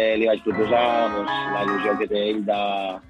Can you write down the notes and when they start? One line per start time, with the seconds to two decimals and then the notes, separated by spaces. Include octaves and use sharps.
0.50 B1 F#3 A#3 C4 B6
0.85 C#4 D#4
1.27 C#3 C#5 G#5 B5 A6
1.68 C4 F#4 D6 D#6 A#6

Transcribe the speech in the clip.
li vaig proposar doncs, la il·lusió que té ell de,